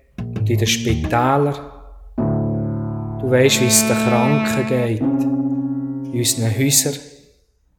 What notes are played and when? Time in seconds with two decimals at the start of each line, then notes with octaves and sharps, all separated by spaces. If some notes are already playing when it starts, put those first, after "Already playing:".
0.18 A#1
0.36 G#1
0.66 A#2
0.89 D#2
1.04 D#4
2.18 D2 A2
3.48 A3
5.01 C3 C#4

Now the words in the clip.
und in den Spitälern. Du weisst, wie es den Kranken geht, in unseren Häusern.